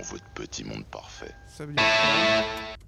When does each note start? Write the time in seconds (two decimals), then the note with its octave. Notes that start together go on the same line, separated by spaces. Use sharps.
1.78 A3 E4